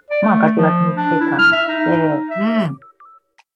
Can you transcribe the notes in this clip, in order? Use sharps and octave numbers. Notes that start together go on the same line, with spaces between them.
D5
A3
F3
D4
E4
F6
E5
D#4
E5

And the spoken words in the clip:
まあガチガチにしてたんで、うん。